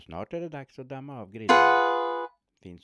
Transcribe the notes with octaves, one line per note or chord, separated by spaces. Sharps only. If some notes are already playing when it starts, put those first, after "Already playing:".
F4 G#4 B4 F#5